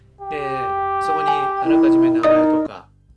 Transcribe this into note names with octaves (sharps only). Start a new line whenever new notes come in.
G4
G#5
D#3 E4
D#4 A#4 D5 D#5 D#6